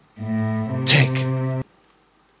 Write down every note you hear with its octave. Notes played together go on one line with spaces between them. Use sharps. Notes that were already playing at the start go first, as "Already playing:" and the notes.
A2
C3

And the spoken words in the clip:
tick?